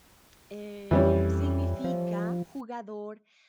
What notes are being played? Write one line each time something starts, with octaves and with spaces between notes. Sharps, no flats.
F2 E3 G3 C#4
F3